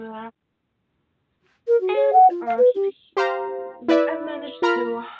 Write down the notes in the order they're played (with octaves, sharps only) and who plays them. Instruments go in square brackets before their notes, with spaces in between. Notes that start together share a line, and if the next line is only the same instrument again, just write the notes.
[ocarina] A#4
F#4
C#5
F#5
F4
F5
B4
G4
[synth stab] G4 C5 F5 A#5
E4 B4 D5 E5
F4 A#4 A#5 B5 F6